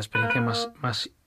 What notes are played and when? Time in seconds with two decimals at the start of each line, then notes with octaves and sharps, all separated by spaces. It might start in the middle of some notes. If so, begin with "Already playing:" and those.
0.15 B4
0.22 A#3
0.30 B4
0.38 A#3